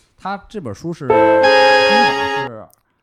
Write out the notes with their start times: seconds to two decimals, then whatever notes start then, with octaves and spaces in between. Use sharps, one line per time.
1.10 E4 A4 C5
1.43 C#4 G#4 G#5 A#5